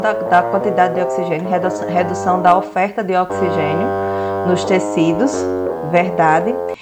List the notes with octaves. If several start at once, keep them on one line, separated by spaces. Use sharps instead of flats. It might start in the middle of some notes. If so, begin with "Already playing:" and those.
Already playing: A2
A#2
B2
C3
A2
G#2
G#2
G2
G#2
G2
G#2
F#2
E2
F2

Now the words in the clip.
da, da quantidade de oxigênio, redução, redução da oferta de oxigênio nos tecidos, verdade,